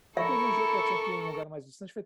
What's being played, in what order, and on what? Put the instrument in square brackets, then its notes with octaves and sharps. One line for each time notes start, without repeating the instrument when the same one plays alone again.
[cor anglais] E4 [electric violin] A4 A#4 [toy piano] E5 [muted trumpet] C#6